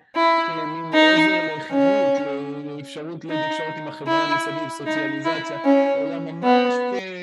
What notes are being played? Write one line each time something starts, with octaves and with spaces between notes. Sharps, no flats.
E4
D#4
C#4
D#4
E4
D#4
E4
C#4
B3